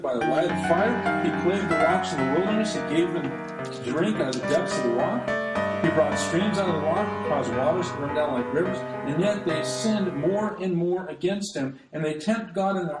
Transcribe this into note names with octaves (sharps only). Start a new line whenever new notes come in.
D#3 G5
F#2
F#5
G3
D#3 F5
F#2
F#2
E5
F5
F#3 F#5
F#3 E5
D#3 D#5
A#3
D#3
A#3
C3
D#3
C3
G3 D5
G3 D#5
C3 D#5
A3 D5
G2 D#5
G2 D#5
G2 D5
E3
G2
G#3
B3
B2
B2
B2
B3
C3 D#5
G#3
C3
C3 D#5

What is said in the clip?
by the light of fire. He clave the rocks in the wilderness. He gave them to drink out of the depths of the rock. He brought streams out of the rock and caused waters to run down like rivers, and yet they sinned more and more against him, and they tempt God in their